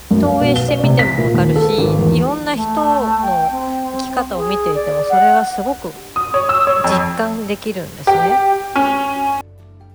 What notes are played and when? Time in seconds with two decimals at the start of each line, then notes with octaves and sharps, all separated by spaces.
0.11 F#2
0.25 F5
0.41 B2
0.56 G7
0.69 D5
0.83 C3
0.99 B6
1.18 A#2
1.34 D#2
1.56 A4
1.78 G#1
1.99 E2
2.54 A3
3.22 G5
3.51 C4
4.37 G#4
4.75 D5
5.10 F#5
6.16 D#6
6.34 C#5
6.49 E6
6.67 C#5
6.84 F2
8.07 G4
8.76 C#4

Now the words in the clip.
投影してみてもわかるし、いろんな人の生き方を見ていても、それがすごく実感できるんですね。